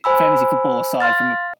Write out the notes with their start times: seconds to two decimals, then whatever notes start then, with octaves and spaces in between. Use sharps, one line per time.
0.04 C5 G#5 B5 E6
1.00 F5 C6 F6 A6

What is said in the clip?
fantasy football aside, from a